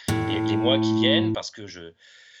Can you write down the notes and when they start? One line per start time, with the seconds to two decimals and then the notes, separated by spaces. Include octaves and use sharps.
0.08 A2